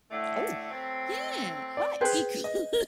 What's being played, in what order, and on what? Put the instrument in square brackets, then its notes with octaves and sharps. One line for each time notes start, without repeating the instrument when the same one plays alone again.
[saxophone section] A2 D3 A3
F#3 A3 C4
[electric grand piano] D5
[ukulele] G#4 B4 C5 [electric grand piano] G5
[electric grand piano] D#5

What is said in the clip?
Oh. Yeah. Right. Because